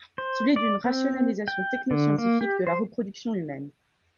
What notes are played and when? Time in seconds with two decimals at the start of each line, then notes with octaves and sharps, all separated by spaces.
0.18 C5
0.56 D5
0.84 C4
1.48 G5
1.91 D3
2.18 A#3
2.41 G4
2.67 C5